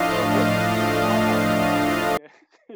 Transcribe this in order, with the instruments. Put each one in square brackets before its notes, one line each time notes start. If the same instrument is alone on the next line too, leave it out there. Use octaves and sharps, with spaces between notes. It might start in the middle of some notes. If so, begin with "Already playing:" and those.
Already playing: [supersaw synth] A2 F3 A3 D4 D#5 F5